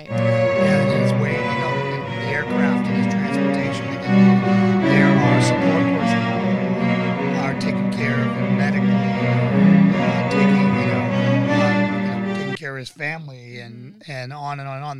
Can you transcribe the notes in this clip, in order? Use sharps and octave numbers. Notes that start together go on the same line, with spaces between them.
A#2 F#3 C#5
A#2 G3
B2 G3
A#2 F#3 B4
C#3 F#3
A#2 F#3 A#4
B2 G3 B3
A#2 G3 A#3
C#3 G3 A#3
A#2 F#3 C#4
B2 G3 F#4
A#2 G3 F#4
C#3 G3 E4
B2 F#3 D4
A#2 F#3 C#4
A#2 F#3 A#3
B2 F#3 G3
B2 F#3 A#3
C#3 F#3 B3
B2 F#3 G3
B2 G3 A#3
B2 F#3 G3
B2 G3 A#3
B2 F#3
C#3 E3 G3
B2 F#3 A#3
C#3 G3 B3
A#2 F#3 B3
B2 G3 C#4
A#2 G3 D4
A#2 G3
G4